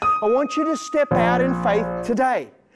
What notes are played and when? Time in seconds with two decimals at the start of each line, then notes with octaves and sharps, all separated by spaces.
0.02 D#6
1.11 A#1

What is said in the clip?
I want you to step out in faith today.